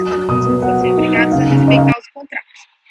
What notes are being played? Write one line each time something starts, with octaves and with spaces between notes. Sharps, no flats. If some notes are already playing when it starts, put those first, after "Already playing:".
Already playing: F#3 D#6
F#3
B2 D#6
B3
F#3 F#5
F#3
D#4
D#4
C#3 F5
C#3
C#3 D#5
F5